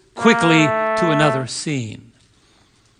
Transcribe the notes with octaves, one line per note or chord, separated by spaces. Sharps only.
A#3
A3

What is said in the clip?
quickly to another scene.